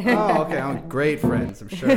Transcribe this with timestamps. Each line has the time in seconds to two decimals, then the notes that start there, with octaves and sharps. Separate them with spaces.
0.11 F3 E4
0.72 E3
1.24 D2 B2 F3 A3 A#3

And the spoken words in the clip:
oh, okay. I'm great friends, I'm sure.